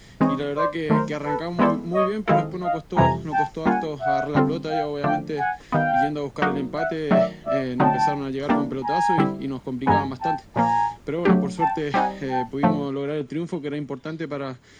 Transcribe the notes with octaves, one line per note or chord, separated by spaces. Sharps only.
E3 G#3 C4 D#4 C#5 D#5
C5 D5
D#3 F#3 A3 A#4 C5
A4 B4
E3 G#3 B3 E4 A4 C5 D5
C#5 D#5
D#3 G#3 C4 E4 A4 D#5 F5
D#5 F5
F2 C3 E3 G3 G#5 A#5
G5 A5
G3 A#3 C#4 F4 F#5 G#5
E5 F#5
D3 G3 C4 F4 A4
F5 G5
D3 F3 A3 D4 F5 G5
F#5 G#5
D#3 G3 B3 F5 G5
F#3 A#3 D#4 F#4
E5 F#5
D#3 F#3 A3 D5 E5
D5 E5
D3 F#3 A3 C4 D#4 G5 A5
E3 G3 A#3 D4
G#5 A#5
D3 G3 C4 E4
G2 E3 G#3 B3 G#5 A#5
G5 A5
A#2 F3 A#3 G#5 A#5
F#3 A3 D4 G4
G5 A5
G3 C4 D#4 F#5 G#5
G5 A5
A2 F3 A3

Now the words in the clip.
y la verdad que, que arrancamos muy, muy bien, pero después nos costó, nos costó harto agarrar la pelota y obviamente yendo a buscar el empate eh, nos empezaron a llegar con pelotazos y, y nos complicaban bastante. Pero bueno, por suerte eh, pudimos lograr el triunfo que era importante para,